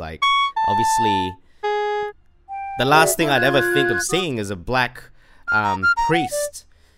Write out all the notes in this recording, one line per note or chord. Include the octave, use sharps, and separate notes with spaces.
C#6
A5
G#4
G5
F#4 G#4 D5 E5
D4 E4 F4
F4 F#6 G#6
F#4 D#6
F6
A#5
F6
A#5
F#5
D5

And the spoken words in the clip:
Like obviously, the last thing I'd ever think of seeing is a black um, priest.